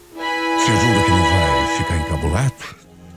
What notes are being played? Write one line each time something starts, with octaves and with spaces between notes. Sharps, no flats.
E4 B4 D5 G#5 B5